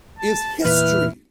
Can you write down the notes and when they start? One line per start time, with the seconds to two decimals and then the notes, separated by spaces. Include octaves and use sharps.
0.19 A5
0.65 E2 A#2 E3 E4 B4 F6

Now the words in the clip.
is history.